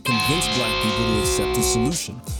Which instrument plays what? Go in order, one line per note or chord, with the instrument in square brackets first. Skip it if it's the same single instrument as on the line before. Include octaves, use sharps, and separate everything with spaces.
[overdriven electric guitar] F#4 C5